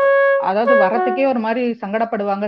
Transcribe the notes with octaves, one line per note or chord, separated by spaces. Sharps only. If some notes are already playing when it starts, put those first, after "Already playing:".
Already playing: C#5
C#5
F#4